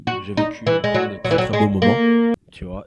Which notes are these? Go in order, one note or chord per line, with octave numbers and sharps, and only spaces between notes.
F#4
D#4
E3
G#3
F#3
F#3
E3
F#3
G#3
A#3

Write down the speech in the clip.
j'ai vécu euh, plein de très très beaux moments, tu vois.